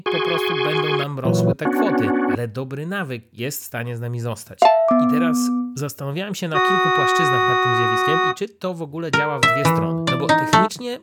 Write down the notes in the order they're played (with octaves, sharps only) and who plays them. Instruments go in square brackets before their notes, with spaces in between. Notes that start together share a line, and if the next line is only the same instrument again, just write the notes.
[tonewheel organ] F#4 G#4 G#5 C6 C#6
A#2 E3 F#3
B3 C#4 D4 F#4
[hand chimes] E5 [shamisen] F5 A5
[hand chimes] B3 D6
[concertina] F#4 D#6
[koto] A#4
E5
E3
D5
D#4
A3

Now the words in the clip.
po prostu będą nam rosły te kwoty, ale dobry nawyk jest w stanie z nami zostać. I teraz Zastanawiałem się na kilku płaszczyznach nad tym zjawiskiem i czy to w ogóle działa w dwie strony. No bo technicznie